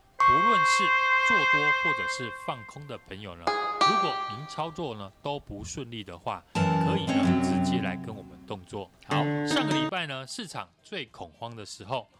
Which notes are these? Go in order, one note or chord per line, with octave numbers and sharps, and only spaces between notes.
C5 C#6
G#4
G4
F#2 E3 A#4 A5
G#3 C4 C#4 C#5
F#2 C3 F#3
D3
D#4
D#4